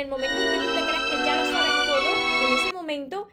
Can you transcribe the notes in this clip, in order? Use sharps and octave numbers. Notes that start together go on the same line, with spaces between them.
A#3 C#4 E4 G4 F#6 A#6
E6 G6
B3 D4 F#4
D6 F#6
B3 E4 G4 C#6 E6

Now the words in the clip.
el momento en que tú te crees que ya lo sabes todo, en ese momento